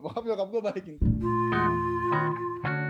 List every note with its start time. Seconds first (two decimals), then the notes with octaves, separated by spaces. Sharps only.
1.02 A#2 A3
1.21 F4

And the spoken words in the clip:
Bokap bokap gue baik intinya.